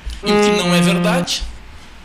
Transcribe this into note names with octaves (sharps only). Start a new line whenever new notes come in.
G#3
F3